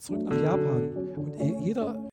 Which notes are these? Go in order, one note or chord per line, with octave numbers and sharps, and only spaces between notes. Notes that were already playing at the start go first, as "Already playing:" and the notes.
F#3 A3 D4
B2 D3
F#3 C#4
B2
F#3 C#4
D3
A3 C#4
D3
A3 C#4